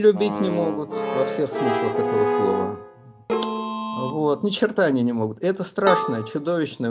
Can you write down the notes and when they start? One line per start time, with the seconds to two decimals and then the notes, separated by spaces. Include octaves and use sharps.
0.13 D#2 G#2
0.90 C#3 F3 G#3 A4
1.52 A#3 E4 G4 G#4
1.94 F3 B3 G#4
3.30 A3 F#4 A4 A#4 A5 C6
5.87 A4 D6 D#6